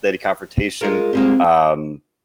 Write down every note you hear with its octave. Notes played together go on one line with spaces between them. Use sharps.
G#3 F4 A#4
G3 G#3 A#3 C4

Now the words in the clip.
They had a confrontation um,